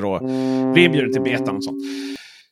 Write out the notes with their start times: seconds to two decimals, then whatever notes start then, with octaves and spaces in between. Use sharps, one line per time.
0.21 C3 C4
0.44 C4
0.68 G4
0.90 G4
1.13 C3 C#4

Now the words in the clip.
då blir inbjuden till betan och sånt.